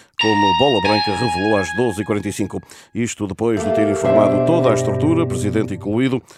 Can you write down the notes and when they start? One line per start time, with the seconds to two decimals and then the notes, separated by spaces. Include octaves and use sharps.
0.21 A#5
0.86 G#5
3.57 A3 A#3 G4
4.04 B2 D4 C5 E5
4.63 G2 A#6